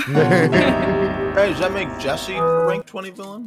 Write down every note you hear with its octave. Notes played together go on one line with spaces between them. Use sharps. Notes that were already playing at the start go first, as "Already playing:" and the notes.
B2 D3 F3 F4 G4 C#5 F#5
D#1 G#1 E2 D#4 E5 F7
E3 B4 G#5 D#6